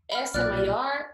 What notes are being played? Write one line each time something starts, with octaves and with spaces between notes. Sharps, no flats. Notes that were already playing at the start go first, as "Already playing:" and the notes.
B5 F6
B1 A#2 D5 F6 F#6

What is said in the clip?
Essa é maior?